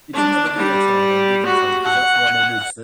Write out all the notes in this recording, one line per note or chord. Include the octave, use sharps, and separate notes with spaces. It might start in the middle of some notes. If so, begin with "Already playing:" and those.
D4
G3
F#4
F#5